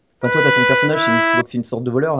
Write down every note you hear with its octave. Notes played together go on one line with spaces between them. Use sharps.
B4
E4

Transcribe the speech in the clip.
enfin, toi, tu as ton personnage, une- tu vois que c'est une sorte de voleur